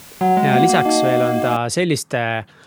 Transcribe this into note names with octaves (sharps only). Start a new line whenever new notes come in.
F#3 F#4 F#5
G#3
A#3 F#4 F#5
A#3
A#3 D#4 D#5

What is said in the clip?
ja lisaks veel on ta selliste